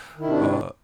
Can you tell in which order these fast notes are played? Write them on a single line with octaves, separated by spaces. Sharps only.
D#3 E4 C3 D4